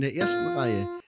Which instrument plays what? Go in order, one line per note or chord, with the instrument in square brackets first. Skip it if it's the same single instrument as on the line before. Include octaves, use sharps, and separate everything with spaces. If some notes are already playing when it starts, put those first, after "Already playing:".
[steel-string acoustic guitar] F4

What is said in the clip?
der ersten Reihe,